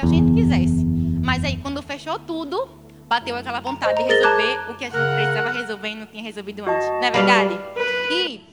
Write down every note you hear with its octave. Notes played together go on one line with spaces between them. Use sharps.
F#1 E2
A#5
C5 D#5
A#5
G#4 A#4 A6 A#6 G7
A5 A#5 D6 F#6 G#6
C#3 A#4 F#5 F#6
F#4 D#5 A5
G3 B4 D5 F5
B4